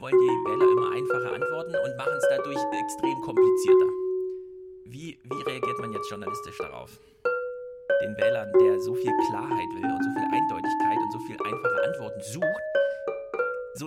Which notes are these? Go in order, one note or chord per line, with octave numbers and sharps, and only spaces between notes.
F#4
E4
G#4
F#4
G#4
B4
A4
B4
C#5
B4
C#5
G#4
D#4
D#4
E4
F#4
F#4
G#4
A4
G#4
G#4
G#4
G#4
A4
B4
C#5
C#5
F#4
D#4
E4
E4
C#4
C#4
D#4
D#4
D#4
D#4
E4
G#4
A4
B4
C#5
D#5
C#5
A4
A4
B4